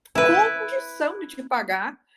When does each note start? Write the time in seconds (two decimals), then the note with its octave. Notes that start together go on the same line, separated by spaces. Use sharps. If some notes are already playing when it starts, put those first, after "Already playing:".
0.15 E4 B4